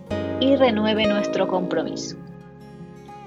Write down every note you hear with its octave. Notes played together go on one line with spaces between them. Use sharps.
A1 F#2 G#3 D#5
D#5